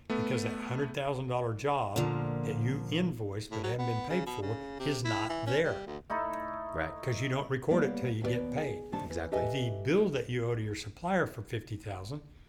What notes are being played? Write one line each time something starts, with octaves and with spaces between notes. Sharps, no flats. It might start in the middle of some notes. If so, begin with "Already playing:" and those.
A3 B3
A#2 D3 F3 A#3
A2
F#3
B3
C#3
B2
C#3
C3
E4
E3
C#4
G3
D2
A3 D#4 E4 A4
G3 A#3 B3 C#5 D5
D#2 B2 B3 F#4 B4 D5
G#4
C3 D#3 A3 D4 A5
E3
G4 A4 B4 D#5 E5 G#5